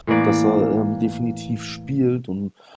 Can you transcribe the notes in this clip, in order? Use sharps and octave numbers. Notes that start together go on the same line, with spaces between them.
A2 E3 A#3 D5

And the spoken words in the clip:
dass er ähm, definitiv spielt und